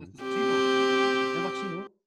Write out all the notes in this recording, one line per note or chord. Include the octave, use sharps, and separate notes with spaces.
C4 G4